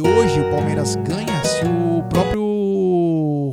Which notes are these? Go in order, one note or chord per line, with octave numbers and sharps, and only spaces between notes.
F#2 D#3 F#3 F#4 A#4
G#2 F#3
D#2 D#3 F#3
A#4 C#5
B4 D#5
A#2 F#3
A#2 F#3 G#4 B4